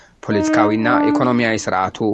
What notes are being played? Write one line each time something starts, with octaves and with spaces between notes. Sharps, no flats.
D#4
D4